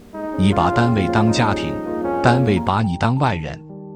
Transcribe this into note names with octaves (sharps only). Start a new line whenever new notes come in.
G#3 D#4
C#4 G#4
G#3 F4
C#4 G#4
A#2 F4
F3 C#4 G#4
A#2 D#4
F3 C#4 G#4
F3
A#3 F4 G#4
F3 C#4
A#3 F4 G#4
A#2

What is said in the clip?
你把单位当家庭，单位把你当外人。